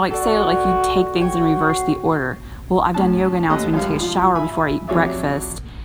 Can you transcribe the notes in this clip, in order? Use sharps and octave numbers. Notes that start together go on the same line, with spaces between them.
F#4 A4 D5
F#4 C#5 G5
C7
A2 C#4 A5
D#2 A3 C#4 D#5 D#6 F#6
C#2 F#2 G3 F5
F3 F4
E5 G#5 B5
F2 F#3 G#4 C#5 D5 E5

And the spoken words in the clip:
like say like you take things in reverse the order. Well, I've done yoga now, so I need to take a shower before I eat breakfast,